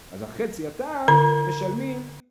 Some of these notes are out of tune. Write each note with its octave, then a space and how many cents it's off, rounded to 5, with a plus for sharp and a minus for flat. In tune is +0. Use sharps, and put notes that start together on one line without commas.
D3 -20 B5 +0